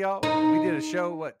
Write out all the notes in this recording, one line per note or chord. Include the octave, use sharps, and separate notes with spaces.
D#4